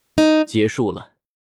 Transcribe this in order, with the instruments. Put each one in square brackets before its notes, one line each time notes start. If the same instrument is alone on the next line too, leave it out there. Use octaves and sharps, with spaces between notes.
[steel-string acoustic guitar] D#4